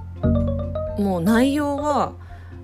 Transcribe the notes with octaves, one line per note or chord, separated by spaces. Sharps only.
G1 F2 C#3 F#3 A#3 D#5
D5
C#5
D5
D#5
D#5
D5
C#5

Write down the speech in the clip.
もう内容は